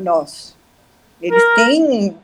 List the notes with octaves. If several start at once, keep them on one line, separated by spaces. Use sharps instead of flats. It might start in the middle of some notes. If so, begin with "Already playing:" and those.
A#4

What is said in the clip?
o nosso. Eles têm,